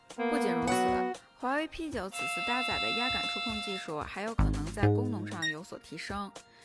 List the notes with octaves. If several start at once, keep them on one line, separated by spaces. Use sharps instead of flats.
A#3 B3
F#3 F#4 F#5
F5 E6
G#1
G#2
A#6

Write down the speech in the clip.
不仅如此，华为 P9 此次搭载的压感触控技术还有可能在功能上有所提升，